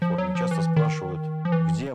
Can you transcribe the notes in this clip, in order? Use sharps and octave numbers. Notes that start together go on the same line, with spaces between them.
F3
F#3
F3
E3
D#3
F3
E3